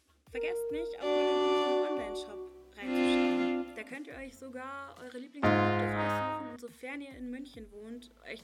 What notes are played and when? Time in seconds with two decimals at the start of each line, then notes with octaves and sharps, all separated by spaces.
0.33 A#4
1.02 D4 F#4 D5
2.85 C4 D4 F4
5.43 G#2 F4
5.97 D#4